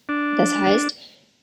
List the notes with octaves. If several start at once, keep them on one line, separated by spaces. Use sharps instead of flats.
D4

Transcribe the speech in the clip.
Das heißt,